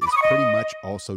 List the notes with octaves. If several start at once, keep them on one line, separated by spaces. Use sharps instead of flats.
D6
B5
D#6
C#6
D#5